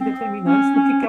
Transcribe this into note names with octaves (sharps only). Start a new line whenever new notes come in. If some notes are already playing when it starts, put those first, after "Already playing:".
Already playing: C4
C#4
C#4